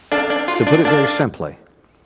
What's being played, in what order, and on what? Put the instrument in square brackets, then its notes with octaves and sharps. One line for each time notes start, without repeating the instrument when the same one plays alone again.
[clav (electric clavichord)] D4 [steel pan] A4 F5 A5
[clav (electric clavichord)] D4
F4
D4
[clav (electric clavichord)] D4 [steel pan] A4 F5 A5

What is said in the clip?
To put it very simply,